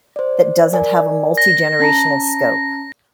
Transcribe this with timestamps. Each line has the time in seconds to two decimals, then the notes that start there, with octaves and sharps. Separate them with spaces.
0.16 C5 D5
0.73 A#4 D5 G#5
1.38 A#6
1.80 C#4 A5 A#5